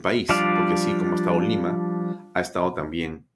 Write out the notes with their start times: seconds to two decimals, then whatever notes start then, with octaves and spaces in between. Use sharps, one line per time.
0.29 F3 G3 D4 D5 F5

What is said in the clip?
país, porque así como ha estado Lima, ha estado también,